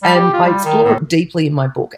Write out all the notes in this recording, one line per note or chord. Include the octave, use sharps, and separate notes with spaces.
G3
G4
F4
G3
D#3
A2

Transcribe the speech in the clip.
And I explore it deeply in my book.